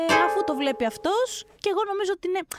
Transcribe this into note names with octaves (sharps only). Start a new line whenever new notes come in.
G#4 A4 C5 D5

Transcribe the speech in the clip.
αφού το βλέπει αυτός, και εγώ νομίζω ότι είναι,